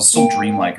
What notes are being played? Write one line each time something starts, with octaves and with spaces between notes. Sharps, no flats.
A#3 G5
G5
F5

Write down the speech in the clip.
Still dreamlike.